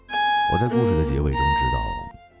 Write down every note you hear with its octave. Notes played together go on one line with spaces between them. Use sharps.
G#5
A#3
A#5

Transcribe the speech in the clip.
我在故事的结尾中知道，